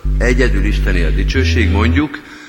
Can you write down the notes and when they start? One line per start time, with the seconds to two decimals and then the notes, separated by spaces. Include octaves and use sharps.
0.04 G1
1.35 E2